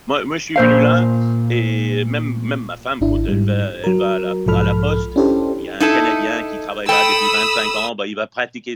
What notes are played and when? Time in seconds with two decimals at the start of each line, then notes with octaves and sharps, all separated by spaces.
0.56 A#2 C5 F5
3.01 G#1 D4 E4
3.28 G#2 G3
3.84 F#3 A#4
4.46 B1 G#2 F3 A4 B5 F6
5.16 C#4 D4 E4 G4 A4 C5
5.80 D#4 E4 A4
6.89 A4 G5 B5 D#6 E6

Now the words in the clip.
Moi, moi, je suis venu là et même, même ma femme, quand elle va, elle va à, la, à la poste, il y a un Canadien qui travaille là depuis 25 ans, ben, il va pratiquer